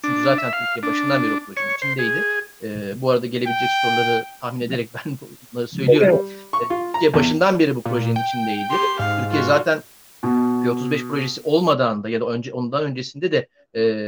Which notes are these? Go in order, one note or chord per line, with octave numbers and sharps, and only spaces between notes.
D4
E5
F5
D4
C#5
C5
G#4
G5
G3
C#6
F4
A#5
E2
A#2
G5
G4 C6
G#2 F5
F4 F#4
B2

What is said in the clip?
Çünkü zaten Türkiye başından beri o projenin içindeydi. E, bu arada gelebilecek soruları tahmin ederek ben bunları söylüyorum. E, Türkiye başından beri bu projenin içindeydi. Türkiye zaten F-35 projesi olmadan da ya da önce ondan öncesinde de e,